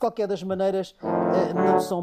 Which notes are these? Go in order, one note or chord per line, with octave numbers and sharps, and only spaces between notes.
F2 A2 D#3 F3
A2 D3 F#3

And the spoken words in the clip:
qualquer das maneiras, eh, não são